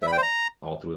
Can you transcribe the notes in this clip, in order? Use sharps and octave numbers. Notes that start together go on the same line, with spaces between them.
E5
B5
G5
C5
A#5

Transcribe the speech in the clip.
that all through